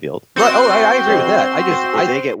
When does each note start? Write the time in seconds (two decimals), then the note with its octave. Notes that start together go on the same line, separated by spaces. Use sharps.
0.36 C4 F#4 C5 C6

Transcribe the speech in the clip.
field. Right. Oh, I, I agree So with that. I just, if, if they get